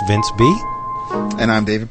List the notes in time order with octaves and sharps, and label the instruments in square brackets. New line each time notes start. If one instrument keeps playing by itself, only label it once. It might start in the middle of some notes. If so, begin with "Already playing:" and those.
Already playing: [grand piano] G#5
C6
C6
[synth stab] A#2 G#3 D#4 F#4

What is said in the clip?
Vince B., And I'm David